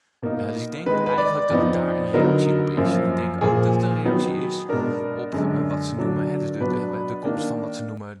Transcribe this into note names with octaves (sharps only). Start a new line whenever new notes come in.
B2 A#3 D#4
D#3 G#3 D#4 B4
B4
D5
F2 F3 B3 D#4
D3 F#3 B3 D#4 A#4
F#2 F3 A#3
A#2 F3 A#3 G#4
D#3 F#3 B3 D#4
B2 G#3 D4 A#4
F#2 D3 G#3 D4
D3 F#3 D4
B2 F#3 D4 B4
D#3 A#3 D4